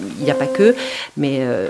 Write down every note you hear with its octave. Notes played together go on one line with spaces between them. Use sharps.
C4 C5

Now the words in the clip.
il n'y a pas que, mais